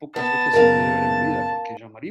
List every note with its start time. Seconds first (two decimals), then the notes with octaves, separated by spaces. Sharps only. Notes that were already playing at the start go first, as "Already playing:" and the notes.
0.16 B3 A5
0.53 F#1 B3 A#4 F5